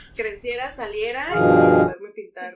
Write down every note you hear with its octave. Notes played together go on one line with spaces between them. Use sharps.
G2 B2 D#3 F3 G#4 F5